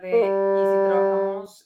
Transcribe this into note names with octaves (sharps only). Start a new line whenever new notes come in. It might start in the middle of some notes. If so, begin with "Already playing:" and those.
A#3
G3